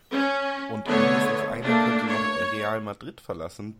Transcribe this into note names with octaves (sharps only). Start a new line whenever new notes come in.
C#4
D3 A3 B3 C#5
A3 A#3 D4
C#5